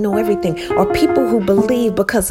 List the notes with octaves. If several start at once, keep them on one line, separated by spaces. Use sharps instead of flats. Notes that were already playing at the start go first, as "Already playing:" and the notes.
F4
G#4
F4
F4
A3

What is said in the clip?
know everything, or people who believe because